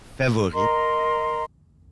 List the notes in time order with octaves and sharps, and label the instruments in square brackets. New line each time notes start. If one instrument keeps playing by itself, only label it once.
[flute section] A#4 D#5 A#5 C6